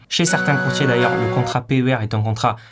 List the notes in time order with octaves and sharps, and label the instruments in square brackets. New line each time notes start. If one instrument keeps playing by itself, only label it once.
[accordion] B2 F#3 [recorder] F#6
[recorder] F5